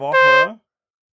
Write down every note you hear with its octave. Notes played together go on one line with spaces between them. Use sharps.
C5